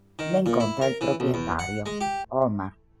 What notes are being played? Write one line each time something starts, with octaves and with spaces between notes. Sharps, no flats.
D#3
A#2
E4
A#4
E3
B1
E2
F#5
G#3
G4